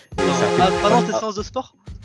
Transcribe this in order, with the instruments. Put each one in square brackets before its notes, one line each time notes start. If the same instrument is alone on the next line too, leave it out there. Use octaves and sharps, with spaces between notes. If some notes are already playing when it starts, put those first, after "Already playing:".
[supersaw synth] F3 G#4